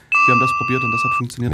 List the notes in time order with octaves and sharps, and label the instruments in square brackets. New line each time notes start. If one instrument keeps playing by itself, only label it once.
[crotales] D6 E7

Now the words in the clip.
wir haben das probiert und das hat funktioniert.